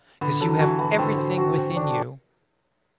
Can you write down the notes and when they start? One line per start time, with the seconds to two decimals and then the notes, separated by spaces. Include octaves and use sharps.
0.21 D3 B3
0.40 F#3 A4
0.59 E3 F#4
0.79 E3 B3
0.98 D3 C4
1.17 C5
1.37 F#4
1.57 C4
1.76 D4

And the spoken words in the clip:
Because you have everything within you